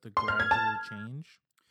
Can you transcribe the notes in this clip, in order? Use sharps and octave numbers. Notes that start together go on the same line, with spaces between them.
C6
F6
G#6
A5